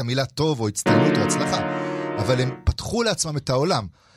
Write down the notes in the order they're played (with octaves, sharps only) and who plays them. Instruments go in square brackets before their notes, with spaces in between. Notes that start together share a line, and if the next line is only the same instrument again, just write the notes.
[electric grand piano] D3 F#3 A#3 D#4 F4